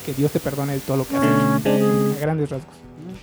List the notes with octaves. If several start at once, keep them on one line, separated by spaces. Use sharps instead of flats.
C#4
B2 D3 A3
C#3 G#3 C4 D4
G#4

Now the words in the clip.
que Dios te perdone todo lo que has hecho. A grandes rasgos.